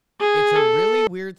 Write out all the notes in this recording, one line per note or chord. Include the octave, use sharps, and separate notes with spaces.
G#4
A4